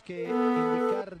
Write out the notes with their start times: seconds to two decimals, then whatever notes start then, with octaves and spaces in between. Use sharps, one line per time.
0.16 A#4
0.27 B3 A4
0.53 A4
0.78 A4